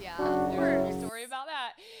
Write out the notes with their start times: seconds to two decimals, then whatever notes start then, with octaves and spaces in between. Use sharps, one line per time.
0.19 F#2 C#3 F#3 D4 F#4
0.57 C#4 E4